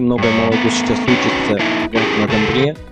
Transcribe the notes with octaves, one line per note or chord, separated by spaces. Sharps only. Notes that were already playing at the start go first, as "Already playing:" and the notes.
G2 C#5
A3 B3
C4 C#4 D#4 F#4 B4 C#5
A#3 D#4 E4
C#4 E4 G4 G#4 A#4
C#3 G#4 A4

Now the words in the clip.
Многое молодежь сейчас учится играть на домбре.